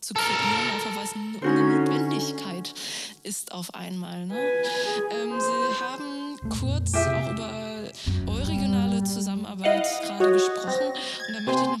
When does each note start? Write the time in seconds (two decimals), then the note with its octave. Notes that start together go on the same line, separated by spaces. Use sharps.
0.16 A4 A#4
1.42 D3 C#4 D#4 F#4 C5
4.31 B4 G#5
4.85 G#4
5.32 C5
6.42 D#1 B1 A3
6.59 F2 A#2 B3
6.93 G4 G#4 E5
7.06 C3
8.06 C2 F#2
8.40 A2 G3 A#3
9.64 E4 D#5 F5 F#5
10.20 F#4 C#5 D#5
10.67 C4 A#6
11.20 G#6 A6
11.47 C3 C4 C5 G#5 C6